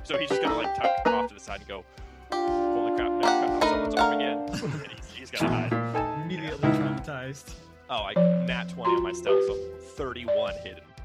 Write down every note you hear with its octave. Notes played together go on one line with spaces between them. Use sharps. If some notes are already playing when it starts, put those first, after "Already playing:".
C#5
G4 B4
D#4 E4 A4
G4
C5 F5 G5
A#3 B4 G#5 A#5
D4 F4 G4
A#3 G4 F#5
A3 D#4 A#4 B4
A#4 F5 F#5
A#1 E2 B2
A#2
D#4 A4 G#5 A5
C#2 G#2 D#4 E4
F3 D5
F4 F#4 A#5 C6
G4 B4
D5